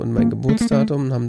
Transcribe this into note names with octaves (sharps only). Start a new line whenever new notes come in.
A#3
A3
A#3
A3